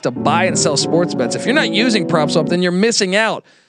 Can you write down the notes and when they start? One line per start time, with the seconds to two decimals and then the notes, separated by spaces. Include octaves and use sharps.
0.16 A#2 F#3 A3
0.48 D#3 G3 C4
0.80 D3 F3 G#3 C4
1.12 F#3 A#3 C#4
1.45 E3 A3 C#4
1.77 F#3 B3 E4
2.10 D#3 F#3 B3
2.42 C#3 F3 A3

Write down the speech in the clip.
to buy and sell sports bets. If you're not using PropSwap, then you're missing out.